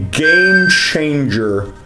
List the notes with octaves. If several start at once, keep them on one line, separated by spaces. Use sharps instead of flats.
G6